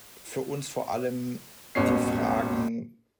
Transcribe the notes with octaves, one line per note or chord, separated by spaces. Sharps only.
E1 A1 D#2 B2 C#4 C7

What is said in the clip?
für uns vor allem in Fragen